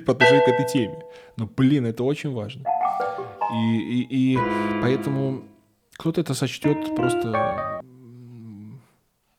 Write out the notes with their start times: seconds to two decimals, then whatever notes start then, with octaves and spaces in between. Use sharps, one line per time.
0.21 B4 E5 A5 G6 B6
2.65 D#5 F5 F#5 A5
2.81 F#5 G5 D6
3.00 B4 D5 G5
3.18 G4
3.41 D#5 G#5 A#5 C6
4.36 G#2 E4 F4 B4
6.64 D#4
6.99 F4 F6
7.34 C#5 D5 G5 C#6
7.58 D#5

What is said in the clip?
mm-hmm. по отношению к этой теме. Но, блин, это очень важно. И, и, и поэтому кто-то это сочтет просто